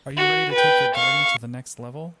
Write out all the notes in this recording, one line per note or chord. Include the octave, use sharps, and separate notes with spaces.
F#4
B4 G5
F5 C#6